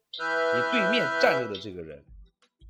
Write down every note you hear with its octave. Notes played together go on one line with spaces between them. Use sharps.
E3 B4 E5 F6 G6